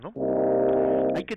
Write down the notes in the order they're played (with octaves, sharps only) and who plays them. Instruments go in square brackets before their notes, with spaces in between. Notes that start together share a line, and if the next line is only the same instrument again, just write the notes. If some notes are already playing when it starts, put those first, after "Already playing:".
[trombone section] C2 C3 G3 A#3 D#4